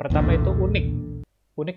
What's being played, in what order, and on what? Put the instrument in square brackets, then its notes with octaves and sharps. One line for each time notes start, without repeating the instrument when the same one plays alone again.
[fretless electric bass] B1 E2 A#2 D3